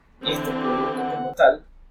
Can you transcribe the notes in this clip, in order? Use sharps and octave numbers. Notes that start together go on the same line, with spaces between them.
D3 E3 C4
G4
F#5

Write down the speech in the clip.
y este producto como tal